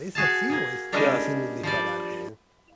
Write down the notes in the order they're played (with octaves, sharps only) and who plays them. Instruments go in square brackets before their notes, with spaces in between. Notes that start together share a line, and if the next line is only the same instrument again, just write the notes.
[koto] F#4 G#4 F5 A5
A#3 G#4
G3 G#3 C#4 D4 A#4
F3 G3 D5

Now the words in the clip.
¿Es así o estoy diciendo un disparate?